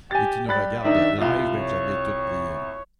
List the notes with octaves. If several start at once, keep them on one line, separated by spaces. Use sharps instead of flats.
G4 G#5 A6
G3 B5 F#6 A6
D#3 D4 D#4 E5
C2 F4
C#5